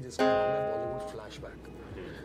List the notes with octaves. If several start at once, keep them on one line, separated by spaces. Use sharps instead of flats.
G#3 C4